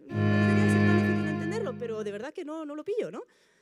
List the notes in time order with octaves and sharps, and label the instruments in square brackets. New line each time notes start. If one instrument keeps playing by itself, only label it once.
[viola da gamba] G#2 D#3 F4